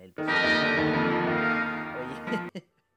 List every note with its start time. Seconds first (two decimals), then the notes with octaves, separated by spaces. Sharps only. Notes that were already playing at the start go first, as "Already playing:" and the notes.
0.18 D#3
0.27 F2 F3 D4 G4 A#4 D#5
0.44 D#2 D#3
0.61 D3
0.77 D#2 D#3
0.94 F2 F3
1.10 F2 F3
1.27 D#2 D#3 D#4 A#4 F5
2.27 F3